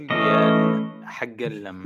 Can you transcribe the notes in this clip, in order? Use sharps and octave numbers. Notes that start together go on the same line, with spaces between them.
E3 A3 C#4 D#5